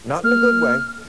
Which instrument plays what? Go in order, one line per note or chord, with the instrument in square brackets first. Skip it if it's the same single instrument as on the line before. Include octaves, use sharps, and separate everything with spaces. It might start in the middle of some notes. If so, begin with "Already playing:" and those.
[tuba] A#3 [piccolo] F6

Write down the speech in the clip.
Not in a good way,